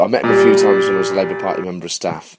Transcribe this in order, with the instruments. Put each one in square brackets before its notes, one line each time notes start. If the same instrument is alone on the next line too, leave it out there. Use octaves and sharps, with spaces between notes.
[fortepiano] A#2 G3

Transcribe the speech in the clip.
I met him a few times when I was a Labour Party member of staff,